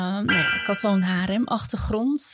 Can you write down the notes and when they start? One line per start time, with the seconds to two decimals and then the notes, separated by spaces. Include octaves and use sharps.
0.29 F6 G6 B6 D7 E7 F#7